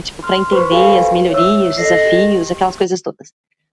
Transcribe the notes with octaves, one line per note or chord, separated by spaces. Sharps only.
C6 F6
B4 C5 B5 C#6
F#4 G4 A4 B4 F5 G#5
C#5 E5 E6
A4 D#5 A#6 C7
G4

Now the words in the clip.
Tipo, para entender as melhorias, desafios, aquelas coisas todas,